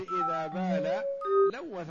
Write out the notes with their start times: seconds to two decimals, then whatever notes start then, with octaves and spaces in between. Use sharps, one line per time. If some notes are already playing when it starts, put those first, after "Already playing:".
0.08 E6
0.21 G5
0.52 F#3
0.69 C#5
1.21 G4 D#6